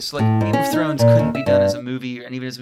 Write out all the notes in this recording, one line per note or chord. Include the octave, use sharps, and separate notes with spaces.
A2
G#2
C#4
D#4
A#2
D#2
E5
G2